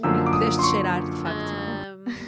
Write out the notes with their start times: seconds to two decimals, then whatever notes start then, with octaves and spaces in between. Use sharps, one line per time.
0.03 F#2 D3 F3 A#3 E6
0.26 D6
0.33 D#6
0.59 C6
0.63 C#6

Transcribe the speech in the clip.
O único que pudeste cheirar, de facto, não é?